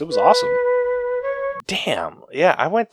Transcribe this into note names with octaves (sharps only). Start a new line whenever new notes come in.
B4
C#5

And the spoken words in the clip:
It was awesome. damn, yeah, I went.